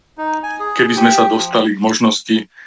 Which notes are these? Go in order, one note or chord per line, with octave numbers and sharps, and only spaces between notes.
D#4
G#5
G#4
G4
F3
G3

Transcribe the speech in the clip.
keby sme sa dostali k možnosti